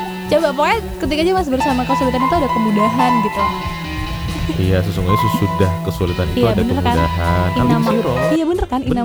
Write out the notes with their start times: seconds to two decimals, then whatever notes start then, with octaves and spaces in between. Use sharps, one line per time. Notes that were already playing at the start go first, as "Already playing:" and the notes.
Already playing: F#3 A5
1.60 E3 A5
1.90 B5
2.20 C6
2.49 B5
2.79 C6
2.99 A5
3.09 B5
3.39 F#3 C6
3.61 E3
3.84 D#3
4.06 E3
4.28 E3
5.09 C6
5.19 B5
6.08 F#3
6.97 E3 B5
7.27 B5
7.87 C5
8.16 D#5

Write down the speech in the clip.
coba pokoknya ketika aja mas bersama kesulitan itu ada kemudahan gitu Iya sesungguhnya sesudah kesulitan itu Iya, ada bener kan? kemudahan. Al Inama- iya bener kan Bener.